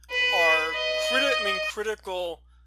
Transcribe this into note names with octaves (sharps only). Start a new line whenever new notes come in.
B4
D#5